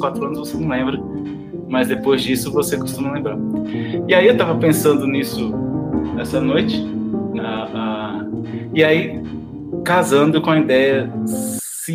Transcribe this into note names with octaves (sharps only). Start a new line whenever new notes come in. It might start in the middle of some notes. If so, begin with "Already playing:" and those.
Already playing: D3 F3
A#3
D4
D#2
D3
G3
D3
D3
F3
A3
C4
C2
A#2
F3
C3
C3
D#3
A3
D#4
A#2
F3
A3
A#2
A#2
G3
D4
A#3
D2
C3
D#3
D#2
D#2
D#3
A3
D#4
A2
G3
A#3
G4
A2
A3
D#4
A#2
A#2
G3
A#3
D#2
D#2
D3
F3
A2
A2
F3
A3
G4
A#2
A3
C4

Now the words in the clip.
quatro anos você não lembra. mas depois disso você costuma lembrar. E aí eu estava pensando nisso essa noite, e aí casando com a ideia se